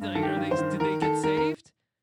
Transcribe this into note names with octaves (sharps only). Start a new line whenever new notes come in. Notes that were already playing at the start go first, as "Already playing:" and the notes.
Already playing: G2
D#3 A4
G4
G2
C5
D#3
D#3 A#4
D#3 A4
D#3 A#4
A#4